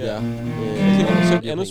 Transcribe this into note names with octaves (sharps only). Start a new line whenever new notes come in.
A#2
D#3
D#3 G3
F3 A3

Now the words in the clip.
Ja. Okay. Øh, Okay, man så kan et andet penge.